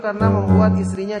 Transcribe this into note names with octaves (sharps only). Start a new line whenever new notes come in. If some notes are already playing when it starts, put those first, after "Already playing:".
G2
F#2